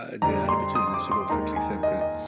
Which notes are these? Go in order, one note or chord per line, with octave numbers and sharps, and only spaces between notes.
F2 D3 G3 D4 A#5
C6
D#6
C6
D6
C6
D#2 D#3 G#3 D#4 A#5
G#5
D#5
D#5